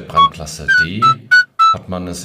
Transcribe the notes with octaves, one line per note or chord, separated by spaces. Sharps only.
C#6
G6
F#6
E6
F#6
E6